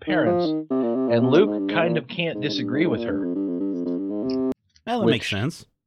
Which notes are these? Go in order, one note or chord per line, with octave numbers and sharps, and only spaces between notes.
D#3
F3
D#3
C3
A#2
C3
A#2
C3
A#2
G2
G#2
G2
G#2
A#2
G#2
G#2
G2
G#2
G#2
A#2
G2
F2
G2
F2
G2
F2
F2
G2
G#2
C3